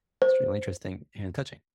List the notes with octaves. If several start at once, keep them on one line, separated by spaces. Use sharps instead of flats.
C5